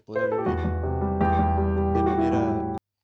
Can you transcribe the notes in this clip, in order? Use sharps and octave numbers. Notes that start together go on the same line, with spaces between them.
C5
B4
A4
G4
E2 F#4
E2
C3
G3
E2 G4
E2
G3
G3
E3 G4
F#4
E3 E4
A2 F#4
A2